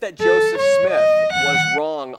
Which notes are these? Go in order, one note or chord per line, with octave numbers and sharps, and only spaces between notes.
A4
C#5
D#5
F#5